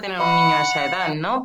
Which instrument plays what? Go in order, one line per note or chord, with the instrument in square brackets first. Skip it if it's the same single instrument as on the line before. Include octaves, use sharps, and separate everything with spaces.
[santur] D#5 B5 C#6 [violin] F#5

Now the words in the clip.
tener un niño a esa edad, ¿no?